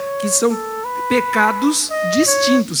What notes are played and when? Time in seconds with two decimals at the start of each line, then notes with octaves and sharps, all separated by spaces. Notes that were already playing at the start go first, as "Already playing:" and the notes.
Already playing: C#5
0.50 A4
0.85 B4
1.90 D#5
2.26 C#5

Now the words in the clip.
que são pecados distintos,